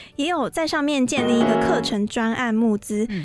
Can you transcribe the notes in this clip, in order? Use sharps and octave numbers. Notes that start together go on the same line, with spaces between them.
D#2 A2 G#3 F#4 D#5 G7
E3 A#3 C#4 E4 F#4 G#4